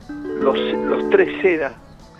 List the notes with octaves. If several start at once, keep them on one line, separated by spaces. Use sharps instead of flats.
D4
F#4 A4
A3 A4
D4 F#4 A4 B4
A3 A5
D4 F#4 A4
D4